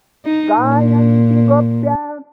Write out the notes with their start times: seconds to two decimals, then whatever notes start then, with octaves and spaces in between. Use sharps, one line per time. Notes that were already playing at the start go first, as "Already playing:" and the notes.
0.25 D#4
0.61 A#2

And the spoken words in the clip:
गायन्ति गोप्या